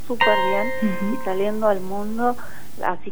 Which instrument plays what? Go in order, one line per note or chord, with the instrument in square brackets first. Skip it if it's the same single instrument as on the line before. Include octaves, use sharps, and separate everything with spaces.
[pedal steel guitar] C5 A#5